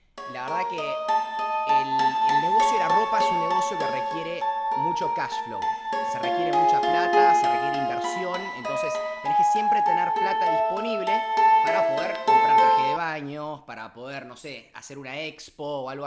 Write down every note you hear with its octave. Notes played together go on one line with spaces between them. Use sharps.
C#5
A#4
D#5
A5
D#5
A5
A5
A5
C#5
A5
C#5
A5
C#5
C#5
A5
A#4
A#4
A5
A5
C#5
F4
G#4
F4
G#4
F4
F4
B5
B5
D#5
B5
G#5
G#5
A4
A4
E5
E5
A4
A4
E4
C5
A4
C5